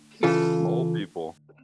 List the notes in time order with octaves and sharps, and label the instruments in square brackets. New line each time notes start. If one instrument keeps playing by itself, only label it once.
[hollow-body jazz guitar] C#3 E3 F4 A4